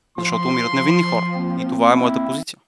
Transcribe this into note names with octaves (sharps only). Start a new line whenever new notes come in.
F3 C6
A#3 C4
E4